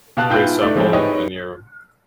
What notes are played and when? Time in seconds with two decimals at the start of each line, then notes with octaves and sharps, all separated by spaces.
0.17 B2 G4 F5 A5 F#6
0.30 G#2 E4 F4 B4 G5 G6
0.61 A3 D#4 D5
0.75 F3 G#3 C4 E4 G4
0.93 D#4 G4 B4 C#5 D#5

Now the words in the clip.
pretty simple when your